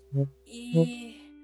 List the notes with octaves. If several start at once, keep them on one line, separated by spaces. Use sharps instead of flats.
C#3
E3